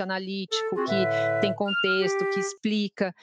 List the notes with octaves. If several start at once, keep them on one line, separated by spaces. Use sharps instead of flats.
A4
C4 F4 F#4 G#4
A2 D3 B4 E5
F6
G4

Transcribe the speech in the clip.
analítico, que tem contexto, que explica.